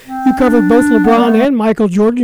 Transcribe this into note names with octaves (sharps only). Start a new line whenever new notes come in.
C4
D4
D4
B3
G3
B3
A3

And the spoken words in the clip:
you covered both LeBron and Michael Jordan.